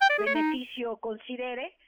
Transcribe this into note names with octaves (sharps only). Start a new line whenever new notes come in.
G5
D5
G#4
C#5
D#4